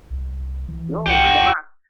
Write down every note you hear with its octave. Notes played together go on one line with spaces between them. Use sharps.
C2
E3
C2 G4 F#5
E2